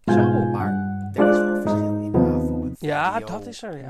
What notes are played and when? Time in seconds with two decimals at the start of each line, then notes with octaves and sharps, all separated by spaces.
0.08 G#2 B2 F4 G#5 G6
0.60 G2 F#5
1.18 G#3 D4 F4 C5 D5 F#6
1.65 G#2 D#4
2.14 D#2 C3 F3 B3 D#4